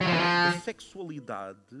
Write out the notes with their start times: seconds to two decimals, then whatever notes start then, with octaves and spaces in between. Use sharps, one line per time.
0.01 F#3
0.07 F3
0.13 E3
0.20 F3